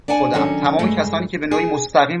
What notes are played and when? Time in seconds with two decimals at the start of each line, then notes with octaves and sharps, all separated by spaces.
0.08 D4 D5 F#5 G#5 A5
0.34 D#3 F#3 C#4 D4 A4
0.79 G2 G#3 A3
1.51 G#4